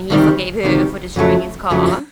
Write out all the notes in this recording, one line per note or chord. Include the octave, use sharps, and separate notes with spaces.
D2 C3 D#3 G3
D2 C3 D#3 G3
F2 C#3 F#3 A3
F2 C#3 F#3 A3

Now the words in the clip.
He forgave her for destroying his car.